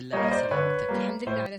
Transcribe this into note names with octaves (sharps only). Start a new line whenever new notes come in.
G3 A#3 C#5 D#5
D#5
C5 D5
D3 B4 C#5
G3 A#3
A2 C5